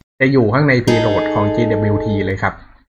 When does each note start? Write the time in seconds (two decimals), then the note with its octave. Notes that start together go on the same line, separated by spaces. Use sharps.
0.87 D#4 G#4 A4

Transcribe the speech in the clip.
จะอยู่ข้างใน payload ของ JWT เลยครับ